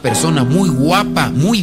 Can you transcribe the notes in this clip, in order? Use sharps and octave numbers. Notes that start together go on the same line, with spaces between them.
E2 F#3 G3 D#4 B4 G#5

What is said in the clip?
persona muy guapa, muy